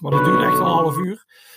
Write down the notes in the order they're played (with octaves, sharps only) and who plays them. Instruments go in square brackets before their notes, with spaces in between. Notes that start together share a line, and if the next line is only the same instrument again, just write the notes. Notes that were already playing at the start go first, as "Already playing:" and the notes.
[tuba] B1 [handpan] D3 B4 [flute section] C#6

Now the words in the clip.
Maar dat duurde echt een half uur.